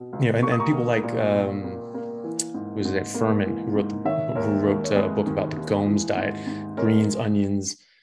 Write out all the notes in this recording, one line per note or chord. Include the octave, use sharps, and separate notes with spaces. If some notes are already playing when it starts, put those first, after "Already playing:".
Already playing: B2
C#2
A#3 C#6
D#6
A#5 C#6
A#3
A#2
A#2
A#3
A#3
E3
G#2
G#2
A#3
E3
G#2
D#3 C#5 E5
D#2 A#4 C#5
D#2 A#4
C#5
G#3 G#4 B4
D#3
D#2
E3
G#2
G#2
G#3 A#4 C#5